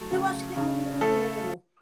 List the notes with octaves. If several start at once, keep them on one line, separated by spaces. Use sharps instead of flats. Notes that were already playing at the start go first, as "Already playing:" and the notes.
Already playing: F#3 A3
C#3
C#3
A3 A4